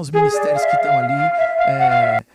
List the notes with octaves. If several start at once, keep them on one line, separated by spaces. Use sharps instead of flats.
G#4
D5
F5
E5
F5
F5
F5
E5
F5
F#5
F5
E5